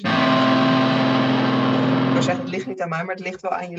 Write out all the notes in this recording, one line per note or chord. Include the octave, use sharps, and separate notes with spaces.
A2 C3